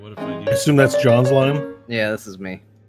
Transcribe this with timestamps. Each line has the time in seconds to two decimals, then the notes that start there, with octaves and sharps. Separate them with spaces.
0.17 E3 G#3 C4 D#4
0.47 C#5
0.78 E3 A3 C4 D5
0.94 D5
1.09 D5
1.25 C#5
1.41 F3 A#3 C#4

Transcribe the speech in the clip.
What if I do? I assume that's John's line. Yeah, this is me.